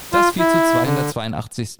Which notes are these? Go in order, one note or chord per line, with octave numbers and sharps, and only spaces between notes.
F4
E4
D3